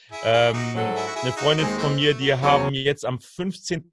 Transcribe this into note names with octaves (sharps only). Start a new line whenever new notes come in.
E4 G#4
E4 G#4
D#4 F#4
G#2 F#3 C#4 F#4 A4
E4 G#4
F#4
E4 G#4
D#4 F#4
D#2 D#3 G#3 C4 D#4
E3 A3 C4
A3
F#3
E2 C#3 E3 F#3 A3 C4 C#4